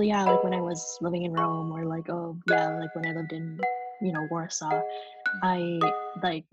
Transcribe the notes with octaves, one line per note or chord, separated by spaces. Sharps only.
G#4 B4 D#5 F#5 B5
G#4 D#5 F#5 C#6
G#4 D#5 F#5 F#6
B6
B4 F#5
G#6
G#4 D#5 F#5
F#6
G#4 D#5 F#5 D#6